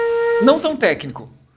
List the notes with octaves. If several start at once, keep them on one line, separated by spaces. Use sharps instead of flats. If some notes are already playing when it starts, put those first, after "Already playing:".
Already playing: A#4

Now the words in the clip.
não tão técnico,